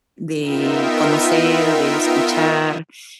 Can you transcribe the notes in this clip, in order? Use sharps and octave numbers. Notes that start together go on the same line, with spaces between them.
B3 D#4 F4 A#4 E5 G5